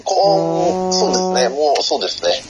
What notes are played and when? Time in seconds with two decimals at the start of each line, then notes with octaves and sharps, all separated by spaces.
0.24 E3
0.67 F#3